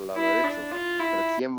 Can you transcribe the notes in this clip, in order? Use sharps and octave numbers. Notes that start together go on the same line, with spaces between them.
E4
D4
F4
E4